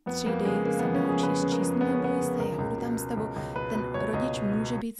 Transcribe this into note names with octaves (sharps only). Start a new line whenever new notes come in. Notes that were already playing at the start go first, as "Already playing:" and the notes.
F2 B3
F2 A#3
C#3 G#3
C#3 A#3
F2 B3
C#4
F2 G#4
C#3 B4
C#3
A#4
F2
F2 B3
C#4
C#3 B3
C#3
C#2 A#4
C#2
B2
B2
C#2
C#2
B2 B4
B2 B4
C#2 C#5
C#2 D#5
B2
B2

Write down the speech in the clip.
třídy se naučíš číst, neboj se, já budu tam s tebou. Ten rodič může být